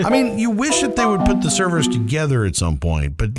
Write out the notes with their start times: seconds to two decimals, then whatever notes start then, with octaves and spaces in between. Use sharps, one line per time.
0.11 A#4 C5 D#5 E5 G5 A5
0.69 E4 F#4 B4 E5 F5 B5
0.97 C#5 E5 F#5 C6 D6
1.19 G3 B3 D#5 G5
1.48 G4 F5
1.75 F#3 B3 F4 F#4